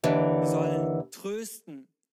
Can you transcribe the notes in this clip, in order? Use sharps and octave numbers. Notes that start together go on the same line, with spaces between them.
D#2 D3 E3